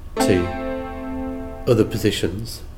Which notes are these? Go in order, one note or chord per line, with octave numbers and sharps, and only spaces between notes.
A3 C4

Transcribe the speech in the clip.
to other positions